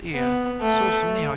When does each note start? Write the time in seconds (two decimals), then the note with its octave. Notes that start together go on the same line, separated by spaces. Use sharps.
0.14 B3
0.61 A3